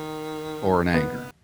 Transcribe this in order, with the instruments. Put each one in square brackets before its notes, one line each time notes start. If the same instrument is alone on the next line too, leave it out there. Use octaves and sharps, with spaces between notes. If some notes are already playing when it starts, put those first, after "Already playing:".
Already playing: [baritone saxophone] D#3
[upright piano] B3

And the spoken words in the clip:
or in anger.